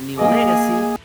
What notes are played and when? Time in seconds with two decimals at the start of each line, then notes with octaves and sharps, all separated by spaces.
0.17 A#3 G#4 D#5 D6